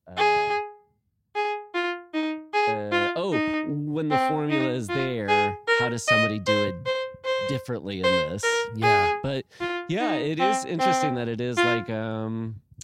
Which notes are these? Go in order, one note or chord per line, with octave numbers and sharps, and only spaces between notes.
G#4
G#4
F4
D#4
G#4
F4
D#4
C4
D#4
F4
G#4
A#4
D#5
C5
C5
C5
C5
A#4
G#4
F4
D#4
C4
C4
F4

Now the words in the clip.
Uh, uh, oh, when the formula is there, how does somebody do it differently in this? yeah, But yeah, it is interesting that it is like um,